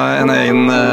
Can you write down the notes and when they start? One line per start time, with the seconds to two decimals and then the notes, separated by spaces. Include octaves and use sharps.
0.21 A3
0.48 G4
0.74 C#4